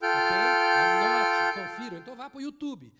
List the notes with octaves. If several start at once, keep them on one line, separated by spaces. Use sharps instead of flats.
F4 A4 G5 F6 G6